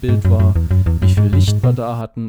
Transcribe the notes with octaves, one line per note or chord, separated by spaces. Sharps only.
G#2
F#2
F#2
E2
F#2
E2
F#2
G#2
F#2
G#2
B2